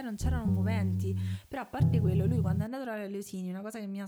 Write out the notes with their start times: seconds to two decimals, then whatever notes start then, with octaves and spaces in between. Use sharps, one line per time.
0.21 E1 D#2
0.45 G2 F#3
1.80 F#2 B2 D#3 E3